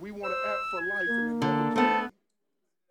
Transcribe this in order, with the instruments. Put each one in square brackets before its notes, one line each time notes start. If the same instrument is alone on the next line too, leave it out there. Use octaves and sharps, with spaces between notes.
[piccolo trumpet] C5 [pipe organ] E6
[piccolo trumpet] G#6
[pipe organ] A#3
[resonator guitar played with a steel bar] D3 [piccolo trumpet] A4
[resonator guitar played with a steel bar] A3 B3 [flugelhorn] A4 [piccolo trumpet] C5